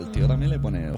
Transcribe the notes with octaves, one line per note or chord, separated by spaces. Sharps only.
A#1 C#3